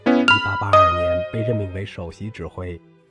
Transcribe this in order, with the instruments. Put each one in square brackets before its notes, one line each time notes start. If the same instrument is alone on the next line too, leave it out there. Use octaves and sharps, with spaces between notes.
[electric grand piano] B3 C#4 E4
[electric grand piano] B5 F6 [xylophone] F7
[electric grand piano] D#5 [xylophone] D#6